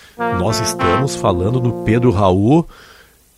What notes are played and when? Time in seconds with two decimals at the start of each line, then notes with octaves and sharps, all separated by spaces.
0.18 A#2 F3 A#3
0.48 A3
0.79 A3 C4